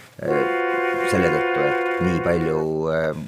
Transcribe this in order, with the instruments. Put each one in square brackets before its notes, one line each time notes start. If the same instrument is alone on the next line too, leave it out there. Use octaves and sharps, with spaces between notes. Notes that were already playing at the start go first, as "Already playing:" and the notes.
[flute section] F4 F#4 B4 C5